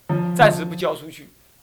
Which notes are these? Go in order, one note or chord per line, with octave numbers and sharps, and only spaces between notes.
F3
F3